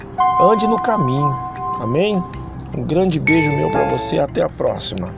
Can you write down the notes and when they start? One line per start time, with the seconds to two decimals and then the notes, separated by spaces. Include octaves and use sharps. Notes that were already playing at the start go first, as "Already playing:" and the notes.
0.18 F#5 C6
3.27 A2 A5 C#7
3.74 C#4 F5 G#5